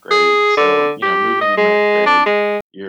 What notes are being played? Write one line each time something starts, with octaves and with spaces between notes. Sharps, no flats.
G#4
D3
G4
D#5
G#3
D4
G#3